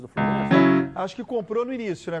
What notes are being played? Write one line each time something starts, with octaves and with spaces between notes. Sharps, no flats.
C#2
C#3 F#3 C#4 E4